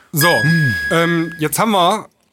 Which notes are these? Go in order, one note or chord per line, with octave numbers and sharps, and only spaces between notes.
G#6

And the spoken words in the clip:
So, ähm, jetzt haben wir